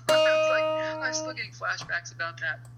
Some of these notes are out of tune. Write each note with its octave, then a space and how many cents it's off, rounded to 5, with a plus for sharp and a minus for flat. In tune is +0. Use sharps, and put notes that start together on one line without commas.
D#4 +10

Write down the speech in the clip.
it's like I'm still getting flashbacks about that.